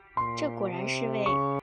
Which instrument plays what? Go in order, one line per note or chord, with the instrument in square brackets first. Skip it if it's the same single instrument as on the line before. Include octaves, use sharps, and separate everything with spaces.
[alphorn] A#2 [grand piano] C6
[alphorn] C3
[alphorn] C#3 [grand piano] C#6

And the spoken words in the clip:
这果然是位